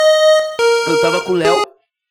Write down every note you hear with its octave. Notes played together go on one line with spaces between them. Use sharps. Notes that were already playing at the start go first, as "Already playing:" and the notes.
Already playing: D#5
A#4
G#4